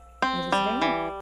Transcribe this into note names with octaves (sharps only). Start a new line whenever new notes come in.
C4
G3
E3